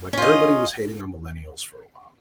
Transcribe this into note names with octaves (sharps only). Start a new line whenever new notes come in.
C#4 F4 D#5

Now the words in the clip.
Like everybody was hating on millennials for a while.